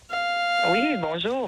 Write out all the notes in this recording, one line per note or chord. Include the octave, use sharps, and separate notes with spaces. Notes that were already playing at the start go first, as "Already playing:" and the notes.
F5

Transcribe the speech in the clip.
Oui, bonjour.